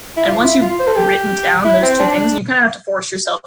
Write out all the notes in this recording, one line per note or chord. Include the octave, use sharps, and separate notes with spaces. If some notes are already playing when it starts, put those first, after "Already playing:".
E4
F4
E4
F4
C5
A4
G4
E4
C4
D4